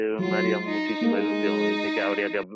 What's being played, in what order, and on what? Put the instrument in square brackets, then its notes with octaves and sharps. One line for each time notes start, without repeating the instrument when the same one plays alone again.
[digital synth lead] F#3 [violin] F4
[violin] D#4
[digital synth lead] A#3
[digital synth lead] G#3 [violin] D#4